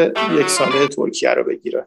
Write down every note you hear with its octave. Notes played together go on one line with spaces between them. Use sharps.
G3 A3
B2
F#3
F4
C#4 D4 B4 D5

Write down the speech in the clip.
یک ساله ترکیه رو بگیره.